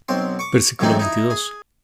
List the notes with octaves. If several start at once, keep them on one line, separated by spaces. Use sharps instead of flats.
B1 C4 C6
C#6 D6
F#2 A2 E3 C4 D4 D#4
D#4 E4 D#5
G#4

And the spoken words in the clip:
Versículo 22.